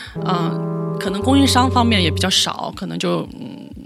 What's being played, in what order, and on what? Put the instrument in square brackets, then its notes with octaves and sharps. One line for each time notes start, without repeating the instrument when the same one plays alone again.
[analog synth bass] E3 [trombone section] G3 G#3
[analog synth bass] F#2